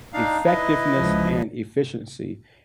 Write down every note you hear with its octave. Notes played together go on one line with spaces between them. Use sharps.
D4 D#4 F5
E4 B4 D#5
C#2 F3